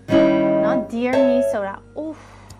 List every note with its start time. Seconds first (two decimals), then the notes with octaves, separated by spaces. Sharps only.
0.08 D#3 G3 C#4 D#4 E4
1.13 C#5 E5 A5